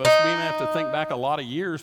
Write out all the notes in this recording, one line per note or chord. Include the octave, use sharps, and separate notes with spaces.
D#4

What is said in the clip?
us, we may have to think back a lot of years,